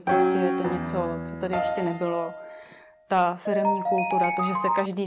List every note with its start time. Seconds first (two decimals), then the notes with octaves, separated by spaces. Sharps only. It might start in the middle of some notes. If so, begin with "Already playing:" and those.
0.07 F#3 C#4 G5
0.64 E2
1.53 D#5 F5 A5
3.45 D#5
3.65 A#5
3.85 F5
3.98 D#7
4.11 G#5
4.24 C#7
4.39 D#6
4.55 C6
4.68 A#5